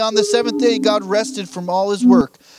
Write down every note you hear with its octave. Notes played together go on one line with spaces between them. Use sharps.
G#4
G#4
D4
C4
B3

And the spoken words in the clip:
On the seventh day, God rested from all his work.